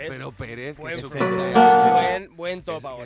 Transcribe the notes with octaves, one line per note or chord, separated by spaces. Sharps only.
F#3 B4 D5
A#3 D4 F#5